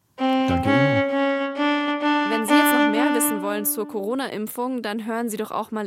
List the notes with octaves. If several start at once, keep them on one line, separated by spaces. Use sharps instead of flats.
C4
C#4
C#4
D4
D4
D4
D4